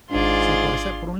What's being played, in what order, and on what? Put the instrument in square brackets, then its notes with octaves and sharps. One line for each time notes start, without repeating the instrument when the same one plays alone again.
[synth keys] G#1 D4 [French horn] G#2 [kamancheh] F4 C6 [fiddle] G#4 D5